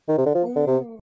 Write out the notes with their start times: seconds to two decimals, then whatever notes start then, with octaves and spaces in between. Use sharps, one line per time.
0.09 D#3
0.18 C3
0.26 D3
0.35 F3
0.56 D3
0.67 C3